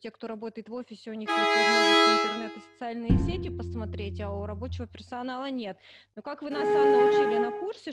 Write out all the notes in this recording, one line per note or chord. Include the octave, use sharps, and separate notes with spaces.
E4 G#4
F2 F4
G#4